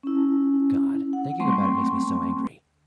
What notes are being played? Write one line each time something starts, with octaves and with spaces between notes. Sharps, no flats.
C#4 E4
F#5
G3 A3 C4 C6 C#6